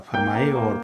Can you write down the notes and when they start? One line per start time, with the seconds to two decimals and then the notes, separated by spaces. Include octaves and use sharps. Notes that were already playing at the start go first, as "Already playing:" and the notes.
0.14 A#3 G5 G6
0.35 A#3
0.55 A#3